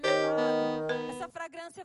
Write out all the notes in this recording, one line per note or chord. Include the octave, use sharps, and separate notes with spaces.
D#3 G4 C5 C#5
B3
B3 B4